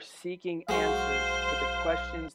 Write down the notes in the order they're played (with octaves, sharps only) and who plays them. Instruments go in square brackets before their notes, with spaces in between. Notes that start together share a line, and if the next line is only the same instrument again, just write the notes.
[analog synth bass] B1 [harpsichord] G#3 F#4 [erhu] C5 [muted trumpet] F5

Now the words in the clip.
seeking answers, but the questions